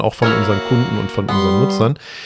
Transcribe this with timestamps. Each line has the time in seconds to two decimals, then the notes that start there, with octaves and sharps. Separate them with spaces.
0.22 A#3 E4 F#4 A#4 C#5
1.28 G3 B3 C6